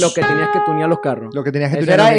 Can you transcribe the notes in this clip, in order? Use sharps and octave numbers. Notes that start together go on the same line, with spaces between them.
G#4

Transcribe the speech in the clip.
Lo que tenías que tunear los carros. Lo que tenías que en